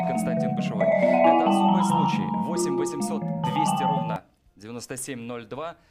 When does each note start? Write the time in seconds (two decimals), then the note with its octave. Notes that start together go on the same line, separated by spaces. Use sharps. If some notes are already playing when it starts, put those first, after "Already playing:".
Already playing: F3 E5 F#5
0.15 A3
0.37 D3
0.59 F#3
0.80 F#3 D5 E5
0.92 D#5
1.02 B3 D5 E5
1.13 E5 F#5
1.24 E4 F#5 G#5
1.46 G3 G5 A5
1.68 F3 A#5
1.80 B5
1.90 D3 G#5 A#5
2.12 A3
2.34 F#3
2.56 F4
2.78 F4
3.00 G#3
3.22 E3
3.43 D3 A5
3.56 G#5
3.66 F#3 G5 A5
3.88 E3